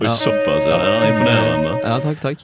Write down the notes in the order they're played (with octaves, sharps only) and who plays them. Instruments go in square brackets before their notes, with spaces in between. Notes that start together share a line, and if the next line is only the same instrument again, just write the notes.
[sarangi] D#4 [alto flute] C#5